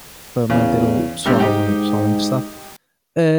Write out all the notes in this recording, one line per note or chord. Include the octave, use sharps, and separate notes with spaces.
E2 C#3
E1 C3 G3
G#2 D#4 G4